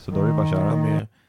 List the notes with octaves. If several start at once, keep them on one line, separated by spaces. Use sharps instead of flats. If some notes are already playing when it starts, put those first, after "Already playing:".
D#3